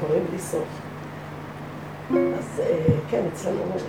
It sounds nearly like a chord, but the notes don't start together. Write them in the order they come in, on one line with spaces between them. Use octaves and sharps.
C4 F4 C#5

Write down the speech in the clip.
קוראים בלי סוף. אז אה, כן, אצלנו